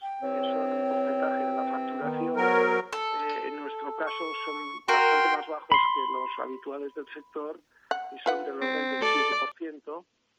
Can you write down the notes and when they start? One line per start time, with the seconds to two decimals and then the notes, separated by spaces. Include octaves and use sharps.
0.02 G5
0.22 C3 E3 C4 C#5
2.02 D#3 B3
2.36 E2 A2 F#3 A#4 C5
2.93 A4
4.07 C#6
4.88 F#4 A#4 G5 C6
5.72 B5 C6
7.91 F#5
8.26 F4 B4 F#5
8.62 C4
9.02 A4 D5